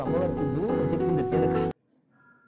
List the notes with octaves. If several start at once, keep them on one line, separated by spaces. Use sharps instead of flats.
F#2 E3 B3 G#4
G#4
F#2 E3 B3 G#4
F#4
F#2 E3 B3 F#4
A4